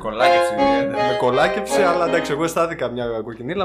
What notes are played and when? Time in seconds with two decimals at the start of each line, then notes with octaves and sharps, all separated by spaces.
0.20 F4 C5 F5 G#5
0.57 C#4 G#4 C#5 G#5
0.94 G#4 D#5 G#5
1.32 G4 C5 D#5
1.69 A#3 C#4 G#4 C#5 G#5
2.06 C4 D#4 G#4 D#5